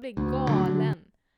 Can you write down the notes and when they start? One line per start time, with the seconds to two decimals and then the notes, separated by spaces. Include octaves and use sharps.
0.17 D2
0.49 D3 F#3